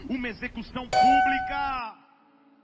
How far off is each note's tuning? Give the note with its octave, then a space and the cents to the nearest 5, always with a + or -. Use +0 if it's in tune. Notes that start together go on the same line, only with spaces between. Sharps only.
F#5 +30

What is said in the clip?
uma execução pública.